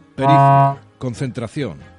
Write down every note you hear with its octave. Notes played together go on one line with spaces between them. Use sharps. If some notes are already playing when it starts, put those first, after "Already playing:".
C#3